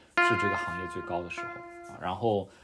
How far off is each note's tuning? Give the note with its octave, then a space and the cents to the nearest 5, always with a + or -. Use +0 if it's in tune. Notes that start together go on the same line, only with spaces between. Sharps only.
F4 -5
F4 -20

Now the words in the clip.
是这个行业最高的时候啊，然后